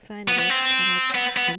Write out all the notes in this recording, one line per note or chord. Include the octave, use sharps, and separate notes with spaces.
B3
B3
C4
B3
B3